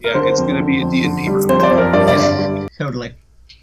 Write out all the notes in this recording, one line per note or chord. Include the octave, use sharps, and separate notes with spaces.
A#4
D3 C5
F2
D3
F2
D3
G3
F2 C5
C5
D5
F2
A#4
G2 D5
D5
D3
D5
G2